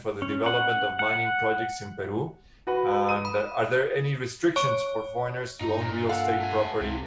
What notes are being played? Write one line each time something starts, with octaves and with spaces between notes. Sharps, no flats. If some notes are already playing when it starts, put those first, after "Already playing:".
C#4
F#5
F#5
F#4 B4 F#5
D#6 D#7
B5
C#5 C#6
G2 D#4 A#5
A#2
A4 F5 F#5
A3 G#5
C#2 C3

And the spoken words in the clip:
for the development of mining projects in Peru? And uh, are there any restrictions for foreigners to own real estate property